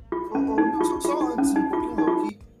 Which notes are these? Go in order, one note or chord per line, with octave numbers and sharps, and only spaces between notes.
F4
C#4
D#4
F4
F4
D#4
C#4
D#4
F4
D#4
F4